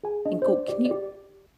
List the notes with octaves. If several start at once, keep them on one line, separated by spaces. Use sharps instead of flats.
G#4 G#5
D4 D#5
C5
D4 D5
G4 D5
D5
G4